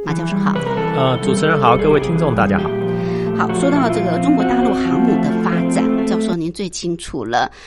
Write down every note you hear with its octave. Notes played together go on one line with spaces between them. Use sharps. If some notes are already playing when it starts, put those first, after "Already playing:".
Already playing: G#4
E3
G3
C3 B4
A#4
E3 A4
C3
A4
G3
A4
G3
G3 A4
G#4
C3 G4
G#4
E3
G3
A#2 G4
F3
A#2
A3
F3 F#4
F4
A#2 E4
F3 F4
C4
C4 F#4
C4
F3
A3
F3
C4
A3
A3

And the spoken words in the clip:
马教授好，呃，主持人好，各位听众大家好。好，说到这个中国大陆航母的发展，教授您最清楚了。